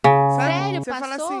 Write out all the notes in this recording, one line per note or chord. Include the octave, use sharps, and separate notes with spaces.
C#3